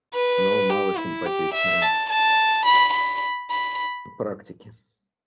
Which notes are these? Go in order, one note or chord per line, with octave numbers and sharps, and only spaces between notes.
B4
G4
E4
G4
E5
A5
A5
B5
B5
B5